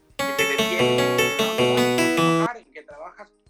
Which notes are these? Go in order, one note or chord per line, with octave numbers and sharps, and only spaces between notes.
C#4
A4
A3
B2
C#4
A4
A3
B2
B3
E4
E3